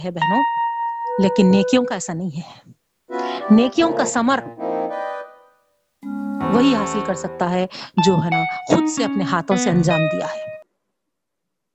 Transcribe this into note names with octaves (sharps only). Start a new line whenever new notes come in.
A#5
B4
B3 C#4 F4 F#4 B4 E5
E4 G4 D5
A#2 C#3 F3 A3 A#3
A#2
F3 A#3 C4 D#4 E4
B4 D5 D#5 G5
G#3 B3 C#4
E2 A3 G4 C5 B5
A5
F#5
D#4
C#4
B3
D2
D#5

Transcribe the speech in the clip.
ہے بہنوں، لیکن نیکیوں کا ایسا نہیں ہے۔ نیکیوں کا سمر وہی حاصل کر سکتا ہے جو ہے نا خود سے اپنے ہاتھوں سے انجام دیا ہے۔